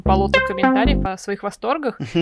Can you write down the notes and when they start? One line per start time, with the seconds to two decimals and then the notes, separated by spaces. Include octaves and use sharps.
0.06 C#2
0.34 C5
0.63 C4
0.85 G1